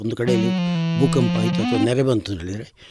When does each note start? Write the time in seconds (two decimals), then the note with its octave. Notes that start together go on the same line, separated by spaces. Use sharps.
0.27 F#3
0.58 F3
0.75 E3
1.22 F3
1.53 F3
1.64 B3
1.74 C4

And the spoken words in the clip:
ಒಂದು ಕಡೆಯಲ್ಲಿ ಭೂಕಂಪ ಆಯಿತು ಅಥವಾ ನೆರೆ ಬಂತು ಅಂತ ಹೇಳಿದರೆ,